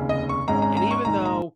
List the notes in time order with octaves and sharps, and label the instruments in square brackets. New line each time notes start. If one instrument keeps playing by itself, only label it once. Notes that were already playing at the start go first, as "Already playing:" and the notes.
Already playing: [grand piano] F1 D#2 C#3
D#5
C#6
G#1 G#2 G#3 C#4 A#5
A#5
A#5
C#6
A#1 G#2 D#3 A#5
A#5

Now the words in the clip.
And even though